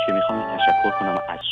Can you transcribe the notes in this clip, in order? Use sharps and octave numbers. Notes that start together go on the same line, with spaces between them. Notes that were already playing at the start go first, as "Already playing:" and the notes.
Already playing: E5
A2 G3 C#4 E4 A5
G5
D5